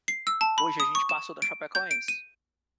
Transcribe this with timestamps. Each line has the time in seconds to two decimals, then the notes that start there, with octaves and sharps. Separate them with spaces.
0.08 C7
0.27 E6
0.41 A5
0.58 B5
0.80 D#6
0.95 C#6
1.09 E7
1.42 D7
1.75 G6
1.91 D7
2.08 D#7